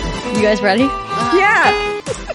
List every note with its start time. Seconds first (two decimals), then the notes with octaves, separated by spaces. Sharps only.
0.23 B3
0.79 G4
1.06 G4
1.63 G#4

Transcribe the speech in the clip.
You guys ready? Uh-huh. Yeah.